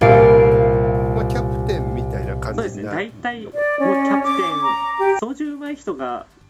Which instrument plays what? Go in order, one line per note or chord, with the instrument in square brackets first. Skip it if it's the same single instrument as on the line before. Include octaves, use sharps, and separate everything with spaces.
[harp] C2 A#2 F5 D7
[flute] D5
C#4
D6
A#5
G4